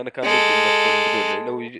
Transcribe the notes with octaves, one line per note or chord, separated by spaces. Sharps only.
G#3 A4